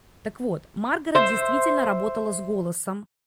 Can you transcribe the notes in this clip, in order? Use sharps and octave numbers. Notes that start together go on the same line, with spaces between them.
C5 E5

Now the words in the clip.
Так вот, Маргарет действительно работала с голосом.